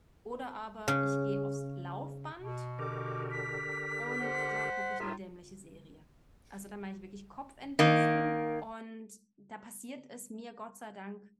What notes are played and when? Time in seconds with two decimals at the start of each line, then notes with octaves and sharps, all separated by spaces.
0.88 C#3
2.40 B2
2.79 D3 G4 A#4 D6
3.31 B6
4.20 C5 F#5
5.00 A2 D#4 F4 G#4 A#4 E5
7.79 D#3 A#3